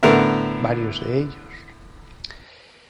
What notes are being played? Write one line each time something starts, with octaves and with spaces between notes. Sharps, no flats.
A2 D3 B3 A#4 E5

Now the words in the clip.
varios de ellos.